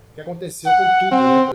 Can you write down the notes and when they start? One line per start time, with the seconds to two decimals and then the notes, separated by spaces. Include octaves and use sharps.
0.66 F#5
1.12 C4